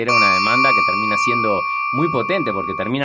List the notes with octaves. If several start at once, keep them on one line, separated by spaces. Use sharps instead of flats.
C#6 D6 D7